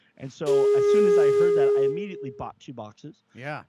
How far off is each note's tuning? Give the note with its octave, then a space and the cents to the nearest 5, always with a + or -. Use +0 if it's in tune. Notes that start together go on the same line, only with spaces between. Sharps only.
G#4 -15